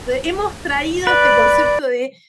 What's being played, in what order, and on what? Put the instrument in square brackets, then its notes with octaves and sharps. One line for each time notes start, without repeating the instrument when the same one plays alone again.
[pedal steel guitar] B4 [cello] D5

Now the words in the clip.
Entonces, hemos traído este concepto de